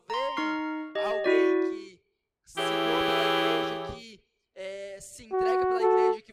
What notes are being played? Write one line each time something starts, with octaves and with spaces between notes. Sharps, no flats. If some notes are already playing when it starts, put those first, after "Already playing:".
A#5 C6
D#4 A#5 C#6 F6 C7
G4 D#5
E4 F#4 D5
E3 E4 G4 G#4 C#5
F#4
F#4 A4